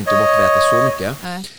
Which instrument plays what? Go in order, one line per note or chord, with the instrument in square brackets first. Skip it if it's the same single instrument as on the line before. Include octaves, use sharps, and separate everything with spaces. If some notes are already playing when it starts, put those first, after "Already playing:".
[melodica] C#5 D#5